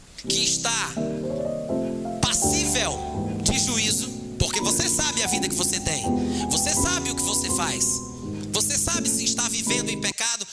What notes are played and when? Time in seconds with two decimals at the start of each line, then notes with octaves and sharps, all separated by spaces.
0.24 C3 E3 G3
0.97 C3 D#3 G3 A#3 E5
1.23 C5
1.30 C#5
1.38 D5
1.45 D#5
1.69 C3 F3 A3 C4 E5
2.05 F5
2.41 D2 D3 G3 G5
2.77 F#5
3.14 G#2 E3 G3 A#3 G5
3.50 G5
3.87 B2 F#3 A3 C#4
4.53 A#5
4.59 F#2 D3 F3 A#3 B5
5.25 F#5
5.31 F#2 D3 F3 G#3 C4 G5
6.04 E2 C3 F3 G#3 B3 G5
6.40 G#5
6.76 E2 C#3 F#3 B3 B5
7.49 C#2 B2 G3 C4 C6
8.21 G#2 D#3 G3
8.94 A#2 F3 A3 C#4
9.66 C3 D#3 G#3 B5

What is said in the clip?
que está passível de juízo, porque você sabe a vida que você tem, você sabe o que você faz, você sabe se está vivendo em pecado